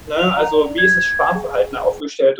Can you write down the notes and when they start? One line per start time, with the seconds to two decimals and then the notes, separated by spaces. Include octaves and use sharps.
0.19 F7
0.36 A#5
0.54 D5
0.78 G#6
1.35 G#4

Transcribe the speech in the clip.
Ne? Also wie ist das Sparverhalten aufgestellt?